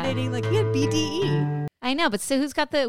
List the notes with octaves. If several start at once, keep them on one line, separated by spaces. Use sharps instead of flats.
A2
A2
G3
D3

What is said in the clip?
intimidating. Like he had BDE. I know, but so who's got the?